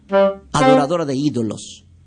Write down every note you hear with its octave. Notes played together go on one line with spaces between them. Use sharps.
G3
C4